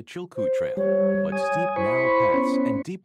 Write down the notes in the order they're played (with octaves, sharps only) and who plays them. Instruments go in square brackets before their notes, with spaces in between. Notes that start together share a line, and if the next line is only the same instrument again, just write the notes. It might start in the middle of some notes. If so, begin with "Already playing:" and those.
[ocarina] C5
[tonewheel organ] G3 [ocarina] C#5
[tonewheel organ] G#5 D#6
[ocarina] E4 [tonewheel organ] C5 B5 C#6
[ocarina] B3 [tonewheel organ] C#4